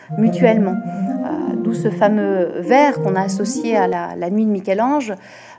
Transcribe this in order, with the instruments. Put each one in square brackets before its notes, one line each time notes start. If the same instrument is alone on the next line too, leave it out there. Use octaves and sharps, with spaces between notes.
[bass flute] D#3 [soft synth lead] F5
[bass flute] F3 [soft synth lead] D#5
[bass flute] F3 [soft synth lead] D#5
[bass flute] G3
[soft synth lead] F5
[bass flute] A#3
[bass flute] F3 [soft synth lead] F5
[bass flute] G3
[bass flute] C4 [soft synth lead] D#5
[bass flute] C4
[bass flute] D#4 [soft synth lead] F4
[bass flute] C4
G3
A#3
F3
D#3
F3
C4
[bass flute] D#4 [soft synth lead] G4
[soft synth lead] F4
F4
F4
[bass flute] D#4 [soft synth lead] C5
[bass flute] C4
[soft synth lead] A#4
[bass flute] D#3
[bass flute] F3 [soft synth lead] D#5
[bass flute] G3
[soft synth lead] C5
[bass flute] A#3
C4
[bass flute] D#4 [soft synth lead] A#4
[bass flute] C4